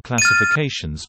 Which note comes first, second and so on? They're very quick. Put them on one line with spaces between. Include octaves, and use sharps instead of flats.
D#7 A6 F6